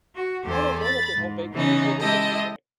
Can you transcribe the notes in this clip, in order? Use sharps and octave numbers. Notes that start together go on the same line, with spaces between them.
F#4
E2 G4 A4 C5 G#5
B5 A6
G#2
C#3 E3 B3 C#4 D#4
G#3 E4 G4 A4 D#5